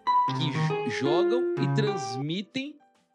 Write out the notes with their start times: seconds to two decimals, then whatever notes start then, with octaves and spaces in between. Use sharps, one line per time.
0.07 B5
0.28 C3
0.55 D#3
0.70 G#4
1.06 F4
1.57 C#3
1.87 G4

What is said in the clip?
que jogam e transmitem